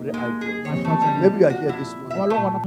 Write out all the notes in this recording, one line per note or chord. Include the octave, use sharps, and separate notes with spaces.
G#3
G#4
C#5
A3
G3
F#4
E4
E5
A3